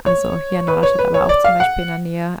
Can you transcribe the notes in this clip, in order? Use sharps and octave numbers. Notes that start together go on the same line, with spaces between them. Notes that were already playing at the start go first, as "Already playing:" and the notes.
C#5
B4
C#5
B4
C#5
D5
F5
F#5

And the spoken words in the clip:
Also hier in Norderstedt, aber auch zum Beispiel in der Nähe.